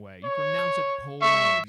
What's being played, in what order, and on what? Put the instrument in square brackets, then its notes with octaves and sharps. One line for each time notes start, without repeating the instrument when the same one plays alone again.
[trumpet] C#5
[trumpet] E5 [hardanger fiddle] C#6